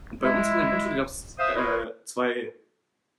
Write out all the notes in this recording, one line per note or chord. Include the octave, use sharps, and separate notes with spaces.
G#3 E4
C5 E5 F5 D#6
E4 A#4 B4 C#5 D#5 C6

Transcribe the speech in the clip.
Und bei uns in der Grundschule gab es äh, zwei,